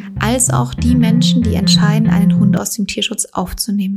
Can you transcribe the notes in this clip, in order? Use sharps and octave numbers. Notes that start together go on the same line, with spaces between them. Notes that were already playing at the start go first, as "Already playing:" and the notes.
Already playing: G3
C2
C3
D#2 G3
F3
D#3
F3
D3
F2 F3
F3
D3
D#3
D2 F3
C3